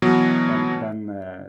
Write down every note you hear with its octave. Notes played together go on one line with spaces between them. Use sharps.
B2 E3 F#3 B3